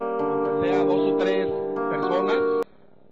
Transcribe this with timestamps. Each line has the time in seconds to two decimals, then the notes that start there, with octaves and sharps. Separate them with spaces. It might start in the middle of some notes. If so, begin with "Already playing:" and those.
Already playing: G3 A#3 C#4
0.19 D3
0.45 D3
0.72 G3
0.98 E4
1.24 B4
1.51 D3
1.76 A#3
2.02 F#4
2.29 A#4